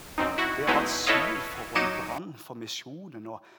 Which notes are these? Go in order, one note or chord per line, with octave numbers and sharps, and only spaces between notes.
F#2 C4 D#4
E4 F#4
F#3 G#3 A3 B3 D#4 E4
E4 A4 B4 C#5 D#5 F5
F#3 D#4 D6 C#7 D#7 E7